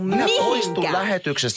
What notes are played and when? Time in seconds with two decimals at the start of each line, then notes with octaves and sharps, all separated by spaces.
0.12 G4 G5
0.38 A#4 A#5